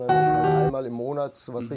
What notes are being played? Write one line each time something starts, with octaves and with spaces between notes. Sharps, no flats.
D#2 F#4
D#3
D#2 G4